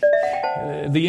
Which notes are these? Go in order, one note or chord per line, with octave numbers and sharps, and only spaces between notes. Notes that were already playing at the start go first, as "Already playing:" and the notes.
D5
E5
F#5
G5
C5 F#5 A5